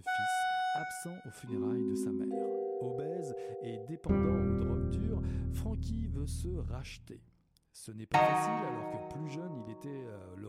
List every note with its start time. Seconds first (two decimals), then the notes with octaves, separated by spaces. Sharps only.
0.07 F#5
1.46 G#3 B3 C4 F#4
2.31 G4 A#4 B4 F5 F#5
4.09 D#1 F2 F3 G3
8.14 D#3 F#3 D#4 D#5 F#5 A#5